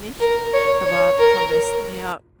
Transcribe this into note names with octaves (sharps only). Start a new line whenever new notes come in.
A#4
C#5
C#5
A#4